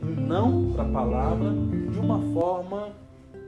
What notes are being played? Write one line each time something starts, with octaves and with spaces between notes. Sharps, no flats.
A2
C4
G2
F4
C2
A3
C2
A3
A2
D4
F2
F3
A2
D4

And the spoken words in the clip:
um não para a palavra de uma forma